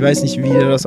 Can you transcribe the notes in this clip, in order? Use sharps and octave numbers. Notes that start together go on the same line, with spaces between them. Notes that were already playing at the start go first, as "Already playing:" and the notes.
Already playing: A#2 F#3 B3 D#4
C#5
C5
B4
C5